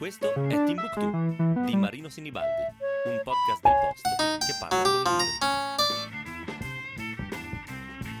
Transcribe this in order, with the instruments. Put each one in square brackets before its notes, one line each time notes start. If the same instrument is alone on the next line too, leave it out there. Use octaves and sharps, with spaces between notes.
[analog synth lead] C#5
C#3
D4
E5
G#3
E3
E3
B3
G3
[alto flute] E5
C#5
B5
[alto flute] C#5 [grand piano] G#5
[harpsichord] F#5
D#4
G5
F#3
G4
F3
A#5
C#4
D5